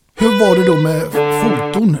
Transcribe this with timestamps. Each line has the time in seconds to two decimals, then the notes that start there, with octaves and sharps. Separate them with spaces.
0.19 B4
1.14 D3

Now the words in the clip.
Hur var det då med foton?